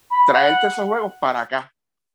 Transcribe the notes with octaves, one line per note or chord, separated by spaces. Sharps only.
B5
F#5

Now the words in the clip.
traerte esos juegos para acá.